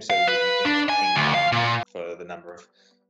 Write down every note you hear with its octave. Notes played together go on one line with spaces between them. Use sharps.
F5
B4
D4
G#5
D2
F5
A#2